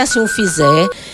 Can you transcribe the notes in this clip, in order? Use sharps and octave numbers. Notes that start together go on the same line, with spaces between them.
F#6
G6
F#6
C#6
B4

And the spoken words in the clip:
assim o fizer,